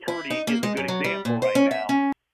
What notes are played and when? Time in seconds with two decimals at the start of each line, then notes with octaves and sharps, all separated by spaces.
0.08 E4
0.30 D#4
0.47 A#3
0.63 G#3
0.77 F#2
0.88 F#3
1.04 G3
1.25 A#2
1.42 C5
1.55 C#4
1.71 E5
1.89 C#4